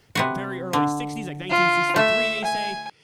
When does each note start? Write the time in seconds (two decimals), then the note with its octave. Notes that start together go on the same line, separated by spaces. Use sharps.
0.15 C3 B3 F#4
0.73 D3
1.50 F4
1.96 A3 E5
2.44 G#5